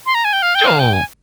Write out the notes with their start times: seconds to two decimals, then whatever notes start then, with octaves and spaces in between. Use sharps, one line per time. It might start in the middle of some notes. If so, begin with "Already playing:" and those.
0.06 C6
0.15 A#5
0.25 G#5
0.33 G5
0.42 F5
0.55 G5
0.67 F5
0.79 G5
0.93 G#5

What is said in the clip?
就